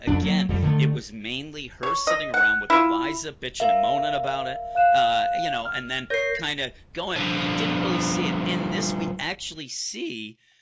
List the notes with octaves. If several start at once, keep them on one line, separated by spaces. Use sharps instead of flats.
F2 D4
F#3 A#3
F2 G3
D3 D#3 A3
C#5
D#5
F#5
E4 F4
A#4 E5 F5
F5 F#6 E7
F6
A#4 C#5 G6 A#6 C7
G2 F3